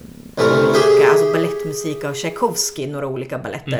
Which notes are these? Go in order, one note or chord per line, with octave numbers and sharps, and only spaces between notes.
C2 E3 A3 A#4
G4 G#4 E5 G5 G#5